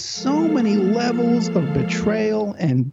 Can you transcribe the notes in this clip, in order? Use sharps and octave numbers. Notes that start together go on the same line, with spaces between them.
F3 G#3 A#3 A4 F5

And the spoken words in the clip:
so many levels of betrayal and